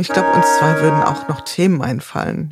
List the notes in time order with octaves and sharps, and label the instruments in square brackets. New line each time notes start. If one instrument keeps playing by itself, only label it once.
[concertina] C#4 D#4 A#4 C#5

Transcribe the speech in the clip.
Ich glaube, uns zwei würden auch noch Themen einfallen.